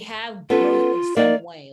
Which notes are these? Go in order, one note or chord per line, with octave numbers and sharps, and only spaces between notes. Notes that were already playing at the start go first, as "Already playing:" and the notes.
B3 C#4 F4 A4
A#3 D#4 D5